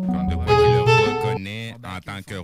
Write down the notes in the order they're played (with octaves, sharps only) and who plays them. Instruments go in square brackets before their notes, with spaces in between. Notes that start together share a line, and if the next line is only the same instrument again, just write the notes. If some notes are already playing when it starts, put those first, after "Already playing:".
Already playing: [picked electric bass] F#3
B3
E2
[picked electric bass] B2 [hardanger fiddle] G#4
[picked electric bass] B2
[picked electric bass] B2 [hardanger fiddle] A4
[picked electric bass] B3